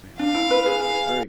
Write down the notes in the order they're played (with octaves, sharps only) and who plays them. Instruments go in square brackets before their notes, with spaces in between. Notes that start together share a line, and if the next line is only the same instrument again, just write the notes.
[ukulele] D4 [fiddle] F5
[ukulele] E4
B4
G#4
[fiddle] F5